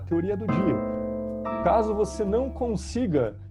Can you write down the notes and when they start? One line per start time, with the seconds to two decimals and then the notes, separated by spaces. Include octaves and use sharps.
0.11 G#5
0.48 A2 B3 D#4 C5 E6
1.45 E5 A#5 D6 E6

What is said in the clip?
teoria do dia. Caso você não consiga